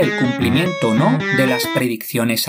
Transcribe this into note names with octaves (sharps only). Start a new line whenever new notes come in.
G#3
C#4
F#2
D#3
C#5
D#3
G3
A#4
E4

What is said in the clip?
el cumplimiento o no de las predicciones